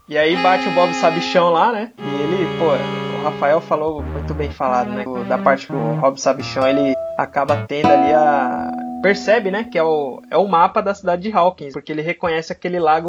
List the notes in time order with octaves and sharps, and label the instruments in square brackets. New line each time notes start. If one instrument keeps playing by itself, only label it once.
[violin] C4 G#4
[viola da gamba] C#3 G3 G#4
[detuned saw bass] D#2
G#3
G3
D#3
[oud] A#2
E5
A2
[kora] B3 E4